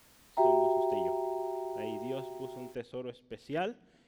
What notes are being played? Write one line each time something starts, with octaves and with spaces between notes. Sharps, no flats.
F#4 G4 E5 G5 A#5